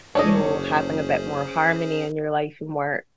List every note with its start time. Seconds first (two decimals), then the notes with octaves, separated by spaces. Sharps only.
0.15 F#1 C#4 D4 G#4 A4 C5 C#5 D#5